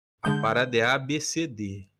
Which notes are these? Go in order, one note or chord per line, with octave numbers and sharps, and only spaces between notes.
D3 G#3 G6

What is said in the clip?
A parada é A, B, C, D.